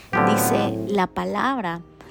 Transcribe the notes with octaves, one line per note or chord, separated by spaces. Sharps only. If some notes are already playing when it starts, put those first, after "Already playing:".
A2 D3 F3 F#3 B3 C4 G4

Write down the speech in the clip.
Dice la palabra